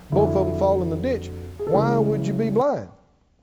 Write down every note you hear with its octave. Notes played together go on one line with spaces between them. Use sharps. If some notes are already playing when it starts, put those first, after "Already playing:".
F2 D3 F#3 E4
G#4
A4
C#3 E3 G#3 A#4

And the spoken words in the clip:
Both of them fall in the ditch. Why would you be blind?